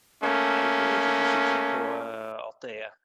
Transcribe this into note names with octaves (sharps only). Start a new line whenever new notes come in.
A3 A#3 C#4